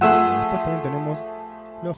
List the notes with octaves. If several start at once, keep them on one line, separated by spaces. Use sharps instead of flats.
F3 A3 G#4 F#5 E6